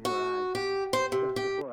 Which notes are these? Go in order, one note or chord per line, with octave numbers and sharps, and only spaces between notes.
F#4
G4
C5
C3
G4